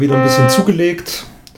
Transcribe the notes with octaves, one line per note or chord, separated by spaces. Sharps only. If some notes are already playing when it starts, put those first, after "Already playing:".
C4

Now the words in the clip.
wieder ein bisschen zugelegt